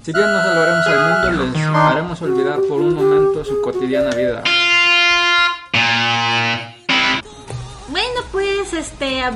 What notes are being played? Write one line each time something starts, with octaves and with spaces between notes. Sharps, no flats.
E5 F6 F#6
G#4
B1
D#3
D4 D#4 C6
F#4
G4
F4
G4
G#4
F#4
D5
F4
A#2
C3 E4